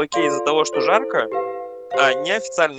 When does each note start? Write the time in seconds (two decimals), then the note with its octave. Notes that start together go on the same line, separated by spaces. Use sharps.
0.12 F4 A4 D5 F5 C6
0.73 E4 A4 C5
1.32 G4 B4 F5
1.91 G4 C5 F5